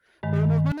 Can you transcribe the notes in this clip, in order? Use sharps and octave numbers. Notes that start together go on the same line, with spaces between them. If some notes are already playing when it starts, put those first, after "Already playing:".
G2 D#3 G#3